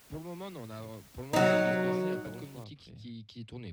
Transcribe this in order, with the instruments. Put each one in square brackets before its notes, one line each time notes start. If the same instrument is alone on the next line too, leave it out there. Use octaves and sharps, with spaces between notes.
[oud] F#3 D#4